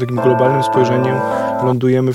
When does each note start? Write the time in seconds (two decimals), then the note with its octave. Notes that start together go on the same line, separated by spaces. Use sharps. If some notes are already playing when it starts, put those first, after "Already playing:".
Already playing: D5
0.17 A2 C5
0.45 A2
0.74 A2 D5
0.93 C5
1.02 G3
1.12 B4
1.31 A2 C4